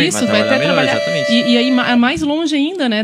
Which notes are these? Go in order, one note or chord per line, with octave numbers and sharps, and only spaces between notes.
D5 E5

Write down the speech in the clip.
Isso, Vai vai, trabalhar até melhor, trabalhar. exatamente. E, e aí, ma- mais longe ainda, né?